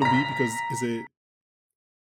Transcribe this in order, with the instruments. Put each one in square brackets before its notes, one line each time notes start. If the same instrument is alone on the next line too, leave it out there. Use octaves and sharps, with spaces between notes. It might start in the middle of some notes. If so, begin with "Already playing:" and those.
[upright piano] A#5 B6